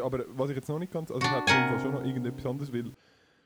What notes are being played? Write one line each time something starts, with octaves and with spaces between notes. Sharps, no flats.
D4 F#4
C3 A#4 F#5 G#5